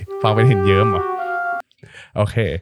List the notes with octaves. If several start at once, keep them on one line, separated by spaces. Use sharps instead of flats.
G4
G4
F#4
F5